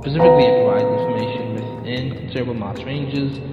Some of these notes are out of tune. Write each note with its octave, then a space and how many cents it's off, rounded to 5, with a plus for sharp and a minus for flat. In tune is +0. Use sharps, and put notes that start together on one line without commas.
B3 +25 F5 -30 A#5 +0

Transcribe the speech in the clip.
Specifically, it provides information within considerable mass ranges